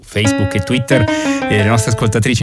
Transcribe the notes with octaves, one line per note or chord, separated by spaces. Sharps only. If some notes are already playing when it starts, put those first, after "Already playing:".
C#4
D#4
D#4
C#4
C4
A3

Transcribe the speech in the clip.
Facebook e Twitter, eh, le nostre ascoltatrici